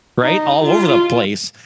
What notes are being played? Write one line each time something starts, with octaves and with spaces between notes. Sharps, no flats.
D#4
F4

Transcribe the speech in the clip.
right? All over the place.